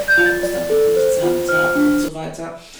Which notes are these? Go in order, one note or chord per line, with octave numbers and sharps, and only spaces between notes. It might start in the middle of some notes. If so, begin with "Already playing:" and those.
Already playing: D5
G6
F4
A6
D5
A4
C5
F4
C5 F6
D4